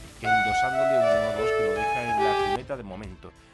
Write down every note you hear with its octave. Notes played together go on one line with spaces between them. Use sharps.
F#5
E5
D5
A4
G#5
G4